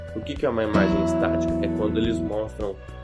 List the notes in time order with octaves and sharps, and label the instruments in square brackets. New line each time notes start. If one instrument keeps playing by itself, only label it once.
[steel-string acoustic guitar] E2 F#3 E4